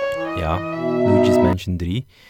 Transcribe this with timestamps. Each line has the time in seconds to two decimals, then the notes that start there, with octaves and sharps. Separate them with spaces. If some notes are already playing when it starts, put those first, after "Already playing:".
Already playing: C#5
0.12 E3
0.27 D#5
0.42 E3
0.73 B2 E5
1.04 D#4
1.33 B3